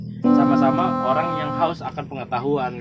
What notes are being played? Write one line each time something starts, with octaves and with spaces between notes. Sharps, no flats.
B3 C4 D4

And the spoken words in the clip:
sama-sama orang yang haus akan pengetahuan